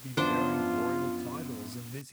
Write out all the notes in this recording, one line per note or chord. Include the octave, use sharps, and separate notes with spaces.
F#2 F3 B3 D4 F4 C5